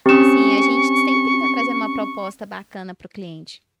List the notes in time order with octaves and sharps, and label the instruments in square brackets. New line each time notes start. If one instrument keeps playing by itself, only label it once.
[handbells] C4 C#4 [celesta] G4 E7 [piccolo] C#6